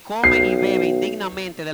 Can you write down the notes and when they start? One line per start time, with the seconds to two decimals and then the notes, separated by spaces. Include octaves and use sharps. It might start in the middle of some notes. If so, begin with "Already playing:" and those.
0.24 B1 C7